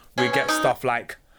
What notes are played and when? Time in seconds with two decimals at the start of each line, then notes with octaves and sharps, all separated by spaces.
0.18 B2 G#3 B3 C#4
0.33 C#4
0.48 D#4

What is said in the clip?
we get stuff like